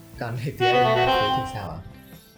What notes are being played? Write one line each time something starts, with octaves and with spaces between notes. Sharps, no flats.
F#4
B3
A3
F#4
C4